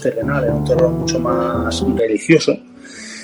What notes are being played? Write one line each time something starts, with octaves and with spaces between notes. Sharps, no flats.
D2
D2
E3
E3
C4
E2
G3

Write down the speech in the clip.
terrenal, era un terror mucho más religioso,